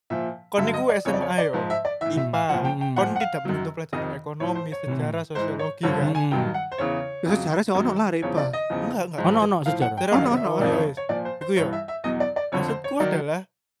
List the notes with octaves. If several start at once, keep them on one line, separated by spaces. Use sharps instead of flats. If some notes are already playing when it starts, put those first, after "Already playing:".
A#2 F3 E5
G2 D3 F#3 E5
D#5
D5
F2 C#3 F3 C#5
D5
C#5
D5
G#2 F3
E5
D5
A2 E3 E5
E5
F5
A#2 F3 F#5
G5
G5
A#2 F3 F#5
F#5
F5
F#2 D#3 F#3
F2 C3 D#3 D#5
A2 F3 C#5
C5
C#5
A2 E3
G#2 E3 C5
C#5
G2 D3 F3 C#5
G#5
G2 D#3 F#3 G5
F#5
C5
E2 C#3 E3 C#5
F2 C#3 F#3
F#2 D#3 F#3
E2 C#3 F3 C#5
D5
D#5
E2 C#3 F3
G#2 F3
A2 F3 F5
F#5
G5
F#2 D#3 F#3 F5
E5
F2 C#3 F3 D5
C#5
C#5
A#2 F3 D5
C5
C5
G2 E3 C#5
E5
E5
E2 B2 F#3 D#5
D5
D5
F2 D3 F3 C#5
C5
C#5
D#3 F#3 D5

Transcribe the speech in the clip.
Kon niku SMA yo. IPA. Hmm, hmm, Kon tidak menyentuh pelajaran ekonomi, sejarah, sosiologi kan. Mm-mm. Ya sejarah sih ono lah IPA. Enggak, enggak. Ono ono sejarah. Sejarah Ono, ono, ono, oh, ya ono. wis. Iku yo. Maksudku adalah